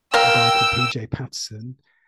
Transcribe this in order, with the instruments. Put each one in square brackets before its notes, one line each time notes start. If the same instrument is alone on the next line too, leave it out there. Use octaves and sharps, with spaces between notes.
[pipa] A#4 F5 [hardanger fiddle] G5 [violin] E6